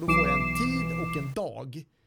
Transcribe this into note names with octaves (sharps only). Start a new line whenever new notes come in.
B1 E3 D6 C7 E7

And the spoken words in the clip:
då får jag en tid och en dag